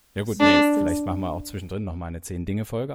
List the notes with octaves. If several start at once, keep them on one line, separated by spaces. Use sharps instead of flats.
D4